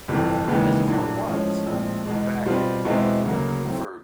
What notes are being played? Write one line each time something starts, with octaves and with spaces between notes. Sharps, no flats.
G1 F2 C3 E3
D#2 C#3 E3 G#3 B3
A#1 A2 F#3 A#3 D4
A2 F3 G#3 C#4
A#1 A2 F3 G#3 C4
E2 B2 G#3
B2 G3 C4 F4
E2 B2 G#3 C4 E4
D2 C#3 F#3 A#3
A2 F#3 A3 C4